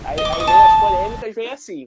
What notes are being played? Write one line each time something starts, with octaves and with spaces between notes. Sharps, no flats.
D#5
D6
C#6
D#5
A5